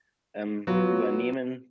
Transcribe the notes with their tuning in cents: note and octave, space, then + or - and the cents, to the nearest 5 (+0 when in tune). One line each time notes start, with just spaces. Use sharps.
F#3 +0 B3 +0 F4 +0